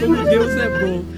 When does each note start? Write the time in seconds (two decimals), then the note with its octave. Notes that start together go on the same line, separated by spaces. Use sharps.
0.05 E4
0.15 A4
0.24 D5
0.33 A4
0.43 C5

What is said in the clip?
como Deus é bom.